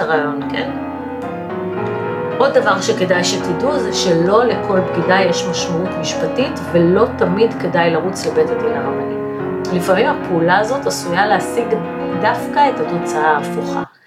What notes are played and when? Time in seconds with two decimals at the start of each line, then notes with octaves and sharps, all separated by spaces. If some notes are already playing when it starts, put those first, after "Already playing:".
Already playing: D#2
0.13 C#3 C#4
0.41 F2
0.61 C#4
0.68 C#3 D#4
0.95 B3
1.22 G#2 F3 F4
1.49 G#2 F#3 F#4
1.72 A#4
1.77 A#1 G#3 G#4
1.94 A#4
2.04 D#3 B3 B4
2.31 A#3 D#4 D#5
2.59 B2 C#4 C#5
2.86 B2
3.12 F#3 C#4 C#5
3.40 F2 A#3 A#4
3.67 F#3 B3 F#4
3.95 F#3 B3 F#4
4.22 F2
4.49 B1 G#3 G#4
4.76 A#2 C#5
4.85 B4
4.93 A#4
5.01 F#3 B3 B4
5.31 F#3
5.57 F1 C#4 C#5
5.85 D#2 D#4 D#5
6.12 D#2 C#4 C#5
6.39 F1
6.67 F1
6.94 F2
7.21 F2
7.49 C#3
7.75 G#1
8.03 G#2
8.30 F#3 B3 B4
8.48 A#3 A#4
8.58 G#2
8.67 A#3 A#4
8.84 C#3 G#3 G#4
9.11 G#3
9.39 F1 F#3 F#4
9.66 G#3 F4
9.80 D#4
9.93 F#3 C#4
10.07 D#4
10.21 C#2
10.48 C#2
10.75 C#2
11.03 F#2
11.15 F#4
11.22 F4
11.30 B3 D#4
11.57 F3 F4
11.84 F3 B3 F4
12.00 C#4
12.11 B1 D#4
12.38 B2 C#4
12.66 A#3 D#4
12.84 F3 F4
12.93 A#3
13.02 F3 F4
13.20 F3 A#3 F4
13.38 F3 F4
13.48 A#3
13.57 C#4
13.67 C#4